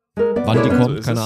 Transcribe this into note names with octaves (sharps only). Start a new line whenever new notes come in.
G#3 A#4
B3 D5
G#3 E4 A4 B4 C#5 D5
B3 C#4 D4 C#5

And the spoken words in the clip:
Wann die kommt, ist keine es.